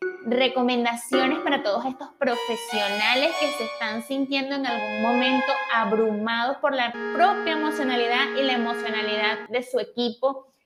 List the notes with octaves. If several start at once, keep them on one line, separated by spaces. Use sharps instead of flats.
F#4
D4 D#4 F4 F#4 C#5 G5
A#4 B5
F#5 G#5
D5 C#6
C5 G#5
A#3 G#4